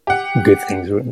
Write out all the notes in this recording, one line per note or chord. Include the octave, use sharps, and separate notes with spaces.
G4 F#5